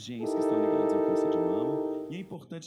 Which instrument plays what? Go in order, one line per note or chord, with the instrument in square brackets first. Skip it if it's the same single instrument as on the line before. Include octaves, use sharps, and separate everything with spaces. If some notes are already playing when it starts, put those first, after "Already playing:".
[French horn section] D#4 E4 G4 A4 A#4